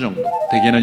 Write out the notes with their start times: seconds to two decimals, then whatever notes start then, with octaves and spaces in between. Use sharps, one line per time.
0.17 B4
0.25 F5
0.32 A5
0.40 D#5
0.48 G5